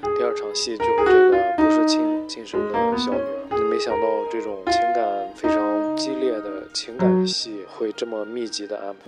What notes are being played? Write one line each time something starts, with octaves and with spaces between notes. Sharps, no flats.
G#4
A#4
G#4
F#4
F4
D#4
G#3
A#3
B3
C#4
G#4
A#4
F4
D#4
F#3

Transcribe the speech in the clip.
第二场戏就是这个不是亲亲生的小女儿，你没想到这种情感非常激烈的情感戏会这么密集的安排。